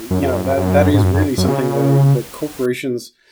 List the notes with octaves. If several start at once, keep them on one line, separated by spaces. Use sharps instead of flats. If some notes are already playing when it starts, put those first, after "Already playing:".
F#2
F2
F#2
F#2
F#2
G#2
F#2
F#2
F#2
C#3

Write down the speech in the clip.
you know that that is really something that that corporations